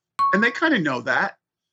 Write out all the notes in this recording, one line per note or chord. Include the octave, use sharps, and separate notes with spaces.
C#6